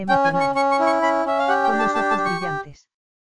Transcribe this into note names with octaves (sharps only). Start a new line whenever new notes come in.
C#4 G5
G#5
C#4
C#6
C#4 C#6
C#6
E4
C#6
C#4 B5
C#4 E5
F5
G4 F#5
G5
D4
A5
G4 A5
A5
G4
C#6
G4